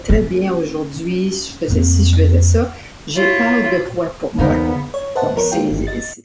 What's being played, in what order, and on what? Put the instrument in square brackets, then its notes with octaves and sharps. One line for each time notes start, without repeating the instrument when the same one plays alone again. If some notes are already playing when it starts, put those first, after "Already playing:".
[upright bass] A#3 C#4
F2 A#3
[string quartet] E4 F4 [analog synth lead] C#5
[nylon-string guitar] E2 D#4 A#4 [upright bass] D3 [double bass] B3 [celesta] G#4 C5 F5
[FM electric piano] C#5
B4 C5 D#5 E5 F#5 A5
F3 B3 A#4 C#5
G#3 F4 G5
G1 D#3
D#5 A6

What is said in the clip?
très bien aujourd'hui, si je faisais ci, je faisais ça, j'ai peur de quoi pour moi? Donc, c'est,